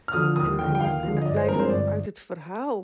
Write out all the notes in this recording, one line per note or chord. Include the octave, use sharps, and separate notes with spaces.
F6
D3 F3 D#6
D#2 D#6
D3 F3 G5
G5
D#2 F5
D3 F3
D#5
G1 D5
C5
G2 F3 G#3 C4 A#4
C5
G1 D5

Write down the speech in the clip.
En, en, en blijf uit het verhaal.